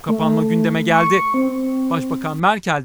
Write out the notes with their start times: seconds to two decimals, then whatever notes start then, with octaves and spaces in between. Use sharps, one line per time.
0.08 A3
0.93 C#6
1.34 C4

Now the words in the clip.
kapanma gündeme geldi. Başbakan Merkel